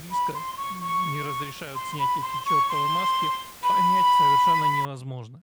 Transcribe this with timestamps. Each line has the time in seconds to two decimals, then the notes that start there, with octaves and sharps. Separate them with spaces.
0.11 B5
0.34 C6
0.57 C#6
0.81 C#6
1.75 C6
1.99 B5
2.22 C6
2.46 C#6
2.69 C6
3.63 B5